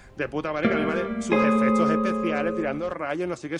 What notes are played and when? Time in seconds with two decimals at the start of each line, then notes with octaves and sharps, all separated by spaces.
0.65 G3 A3 A#3
1.32 A3 G#4 C5 C#5 D#6